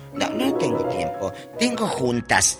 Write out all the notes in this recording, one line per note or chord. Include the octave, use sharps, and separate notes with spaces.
C#4
D#4
C#4 F4
G#4
D#4 F#4
B4
A#4 C#5
B4 D#5
C#5 F5
B4 D#5
A#4